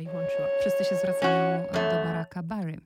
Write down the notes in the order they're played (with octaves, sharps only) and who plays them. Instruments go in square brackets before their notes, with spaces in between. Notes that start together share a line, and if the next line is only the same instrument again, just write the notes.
[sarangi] C#5
[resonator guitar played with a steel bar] C#4 F#4
F#2 A3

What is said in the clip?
ich łączyła. Wszyscy się zwracają e, do Baracka Barry.